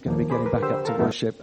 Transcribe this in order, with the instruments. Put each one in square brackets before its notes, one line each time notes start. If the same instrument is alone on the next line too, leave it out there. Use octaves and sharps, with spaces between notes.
[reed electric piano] D#2 F3 A#3
G#4 C5 B5 D6
A#4 B4
D3 G4 C5 E6
A4 A#4 F5
F2 G#2 G#3 A3 B3 D#4